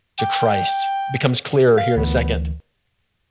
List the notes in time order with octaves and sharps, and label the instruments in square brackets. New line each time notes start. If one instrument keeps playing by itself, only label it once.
[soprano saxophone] G5 [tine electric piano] D6
[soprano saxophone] F5 [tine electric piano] B6
[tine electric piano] D2 E3 [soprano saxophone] B3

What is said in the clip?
to Christ. It becomes clearer here in a second.